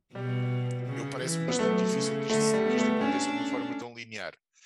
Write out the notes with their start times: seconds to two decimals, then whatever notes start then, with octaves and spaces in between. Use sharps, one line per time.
0.15 B2 G3
0.87 C#3
1.23 E3
1.48 B3
1.58 F#3 A3
1.94 C#3
2.30 D3 A3
2.54 G3
2.66 B3
2.78 A3
3.01 C#4 D4